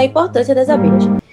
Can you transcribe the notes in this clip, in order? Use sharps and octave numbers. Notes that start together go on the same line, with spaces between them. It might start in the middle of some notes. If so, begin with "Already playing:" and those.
Already playing: G#2
G#2 G3 A#3